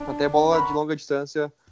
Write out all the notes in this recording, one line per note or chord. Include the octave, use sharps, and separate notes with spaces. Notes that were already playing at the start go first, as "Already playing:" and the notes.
Already playing: D4
A#4 C#5 F#5 B5